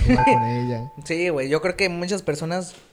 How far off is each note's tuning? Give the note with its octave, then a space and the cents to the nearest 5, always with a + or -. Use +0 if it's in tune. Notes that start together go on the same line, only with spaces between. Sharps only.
A5 -5